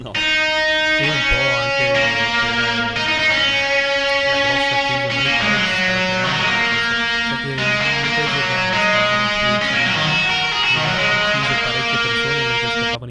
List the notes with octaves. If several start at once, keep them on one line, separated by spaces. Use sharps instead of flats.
D#4
C#4
A#3
D#4
D#4
D#4
C#4
C#4
A#3
G#3
F#3
D#3
F#3
G#3
A#3
G#3
A#3
A#3
F#3
G#3
C#4
A#3
F#3
D#3
F#4
A#4
G#4
F#4
D#3
F#3
G#3
A#3